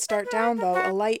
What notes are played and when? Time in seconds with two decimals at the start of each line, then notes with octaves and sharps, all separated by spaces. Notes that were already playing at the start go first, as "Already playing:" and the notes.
0.09 E5
0.25 B4
0.33 A#4
0.41 B4
0.57 A#4
0.73 F#4